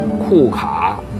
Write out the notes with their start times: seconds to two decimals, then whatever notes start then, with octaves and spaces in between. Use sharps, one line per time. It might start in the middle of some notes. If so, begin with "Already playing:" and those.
Already playing: E1 E2 D3 A3 D5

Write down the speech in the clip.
库卡、